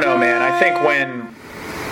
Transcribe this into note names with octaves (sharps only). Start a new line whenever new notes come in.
F4